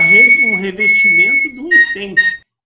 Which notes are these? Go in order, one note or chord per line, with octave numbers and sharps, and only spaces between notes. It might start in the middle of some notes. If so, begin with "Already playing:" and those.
Already playing: C#7
C#7
A#6
A#6